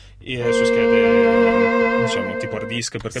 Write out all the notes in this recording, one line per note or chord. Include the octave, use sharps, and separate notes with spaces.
A#3 C5